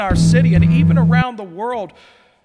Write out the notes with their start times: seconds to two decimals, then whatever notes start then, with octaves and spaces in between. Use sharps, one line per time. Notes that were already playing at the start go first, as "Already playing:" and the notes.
0.10 G#2 E3
0.55 F#2